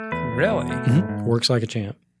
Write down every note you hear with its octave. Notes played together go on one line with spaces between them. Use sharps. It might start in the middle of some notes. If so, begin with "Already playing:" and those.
Already playing: A3
E2 B4
E2
B2
A3
G#2
G#2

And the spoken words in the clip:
Really? Works like a champ.